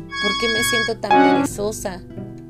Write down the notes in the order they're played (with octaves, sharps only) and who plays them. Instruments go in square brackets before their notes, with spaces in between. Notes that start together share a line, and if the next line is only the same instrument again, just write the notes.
[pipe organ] C#6 G#6
[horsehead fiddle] C#4 D4 [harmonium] F#4 D#5 [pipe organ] F#5 [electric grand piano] G#5